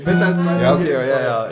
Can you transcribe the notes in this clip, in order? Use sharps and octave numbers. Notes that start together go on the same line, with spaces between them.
F3 D#5 F#5
C#4